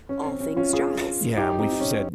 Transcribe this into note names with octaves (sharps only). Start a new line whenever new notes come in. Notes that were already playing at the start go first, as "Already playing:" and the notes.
C#4
C4
C#4
C#4 F4
F4 G#4
D#4 G4
C4 D#4
D#4
C#4